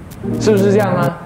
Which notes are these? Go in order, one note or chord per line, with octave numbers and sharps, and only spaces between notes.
A#2 G3 A#3 G4
D#4
C#4
D#4
C#5
C5
C#5
C#3 G#3 C5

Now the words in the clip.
是不是这样啊？